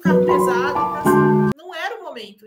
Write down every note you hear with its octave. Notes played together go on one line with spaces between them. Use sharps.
F#3 B4
F#4 B5 C6
A5 D6
D3 G#3 F#4 A5 C6 G6